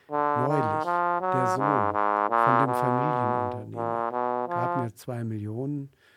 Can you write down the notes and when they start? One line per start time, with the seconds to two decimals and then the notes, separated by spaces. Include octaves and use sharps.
0.11 D3
0.49 D#3
0.85 F3
1.21 F#3
1.58 G#2
1.93 G#2
2.30 A#2
2.67 B2
3.76 A#2
4.11 B2
4.48 F3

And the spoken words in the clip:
Neulich, der Sohn von dem Familienunternehmer gab mir zwei Millionen